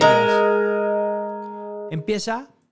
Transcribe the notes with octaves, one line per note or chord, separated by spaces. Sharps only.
G#3 A#4